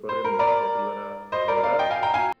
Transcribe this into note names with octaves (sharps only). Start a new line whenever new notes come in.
C5
A#4
A#4 D5
C5 D#5
A#4 D5
D5 F5
D#5 G5
F5 G#5
G5 A#5
F5 G#5